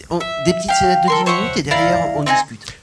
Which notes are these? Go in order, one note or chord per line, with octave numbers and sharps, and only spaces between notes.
E5
G4 F5
A4 A#4 C6
C5 C#5 E5 F#5
E4 D5 F5 A#5
C4 D#4 F#4 G#4